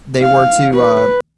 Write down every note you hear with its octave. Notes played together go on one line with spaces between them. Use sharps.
F5
B4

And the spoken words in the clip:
they were to uh,